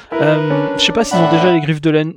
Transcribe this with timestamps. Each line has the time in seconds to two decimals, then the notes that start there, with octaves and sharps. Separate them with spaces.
0.12 E4 A#4 B4
0.50 C#4 D4
1.11 A2 D4 E5 F#5 B5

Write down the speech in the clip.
euh, je sais pas s'ils ont déjà les griffes de la nuit.